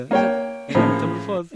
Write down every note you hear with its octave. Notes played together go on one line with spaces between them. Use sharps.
A#3 C#5 G5
A2 C#3 F3 A#3